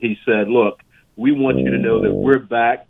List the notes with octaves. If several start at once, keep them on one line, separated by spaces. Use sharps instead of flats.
C2
G1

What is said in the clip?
He said, look, we want you to know that we're back.